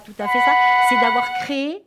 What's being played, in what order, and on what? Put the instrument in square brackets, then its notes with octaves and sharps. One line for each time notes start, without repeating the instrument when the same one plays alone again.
[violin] F#5 [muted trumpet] B5